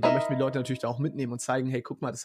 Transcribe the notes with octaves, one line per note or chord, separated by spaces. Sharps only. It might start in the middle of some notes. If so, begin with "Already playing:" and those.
D#4 E4 A#4 D#5 E5